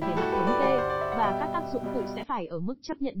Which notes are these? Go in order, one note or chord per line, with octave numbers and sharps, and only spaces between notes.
A2 G3 E4 G4
F#4 A4
G4 B4
B4 D5
G2 D3 G3 D5 F#5
C5
D5
E5
F#5
B2 G3 E5 G5
B2 G3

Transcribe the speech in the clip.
về mặt thống kê, và các tác dụng phụ sẽ phải ở mức chấp nhận